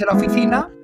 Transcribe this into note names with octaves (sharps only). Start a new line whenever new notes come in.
G#3 B3 E4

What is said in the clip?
en la oficina